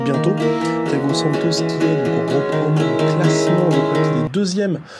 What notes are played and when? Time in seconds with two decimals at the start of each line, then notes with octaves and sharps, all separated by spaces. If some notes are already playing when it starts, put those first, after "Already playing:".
Already playing: A#3 A#4
0.14 D#3
0.37 A#3 E4 A#4
0.61 E3
0.86 G#3 C#4 F#4
1.09 E3
1.33 G#3 C#4 F#4
1.57 E3
1.80 G#3 C#4 F#4
2.05 E3
2.28 G#3 C#4 F#4
2.52 D#3
2.76 G#3 C#4 E4
2.99 D#3
3.24 G#3 C#4 E4
3.47 D#3
3.71 G#3 C#4 E4
3.95 D#3